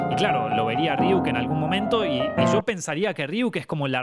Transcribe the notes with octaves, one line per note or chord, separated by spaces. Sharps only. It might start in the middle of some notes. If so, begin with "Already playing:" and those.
Already playing: F#2 D3 F3 G#3 F5 F#5
F#5
F#5
F#5
F#5
G5
F2 C3 F3 A#3 D#4 F#5
F5
F#5
F#5
G5
F#5
F5
E5
D5
D#5
A#2 F3 E5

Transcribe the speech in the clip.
claro, lo vería Ryuk en algún momento y, yo pensaría que Ryuk es como la